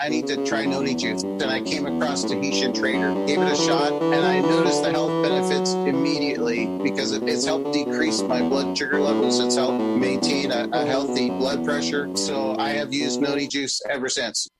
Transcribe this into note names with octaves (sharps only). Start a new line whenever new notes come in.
B2
C#3
C#3
A2
F#2
E2
F#2
G2
A2
F#2
E2
F#2
A2
G2
G2
A2
F#2
G2
F#3
D3
E3
D3
E3
F#3
E3
D3
E3
E3
F#3
E3
D3
E2
F#2
G2
A2
B2
C#3
D3
B2
A2
G2
E2
E2
F#2
G2
A2
B2
B2
A2
G2
E2
F#2
G2
A2
E3
D3
C#3
B2
F#2
E2
E2
F#2
G2
A2
A2
B2
D3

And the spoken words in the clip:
I need to try Noni Juice. And I came across Tahitian Trader, gave it a shot, and I noticed the health benefits immediately because it- it's helped decrease my blood sugar levels. It's helped maintain a, a healthy blood pressure. So I have used Noni Juice ever since.